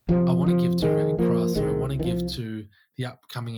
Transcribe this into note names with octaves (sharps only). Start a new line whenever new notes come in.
F2 C3 F3
F3
D#3 G#3
F3 A#3
C2 C3 D#3 G#3
D#3
F3